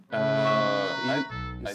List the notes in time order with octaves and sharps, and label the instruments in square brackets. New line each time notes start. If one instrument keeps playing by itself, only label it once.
[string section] C#3 A3 [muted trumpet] B4
[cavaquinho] E5 C#6
[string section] A#5
[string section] B1 [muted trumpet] A4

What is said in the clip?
E, I aj- ajde.